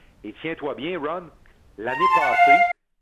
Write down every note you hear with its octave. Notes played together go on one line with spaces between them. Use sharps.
A#5
C6
A5
F#5
F5